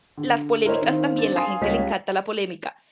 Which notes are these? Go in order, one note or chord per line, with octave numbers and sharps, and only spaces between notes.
D3
E4 A#4 C5 C#5 D#5 E5
D#3 C4 F5
C4 D4 A6
F5 G#5 C6 D#6 C7
C#2 G3 C#5 D#5 F5 B6